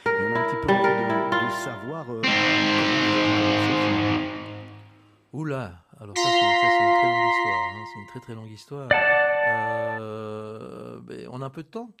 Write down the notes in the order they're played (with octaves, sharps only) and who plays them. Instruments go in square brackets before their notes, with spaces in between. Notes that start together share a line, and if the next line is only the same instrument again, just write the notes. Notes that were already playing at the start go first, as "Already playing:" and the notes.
[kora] A#4
E4
G3
A#4
E4
F4
[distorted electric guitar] G#2 C4
[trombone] F4 [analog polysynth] A#5 C6 B6
[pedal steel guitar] D5 F#5 A5